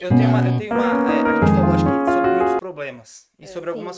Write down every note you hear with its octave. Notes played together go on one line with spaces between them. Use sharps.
B2 A#3 C#4
A#3
B3
C#4
D#4
A#4
F2 D#3 G#3 D#4 G#4
F4
C#4
F4
F#4
G#4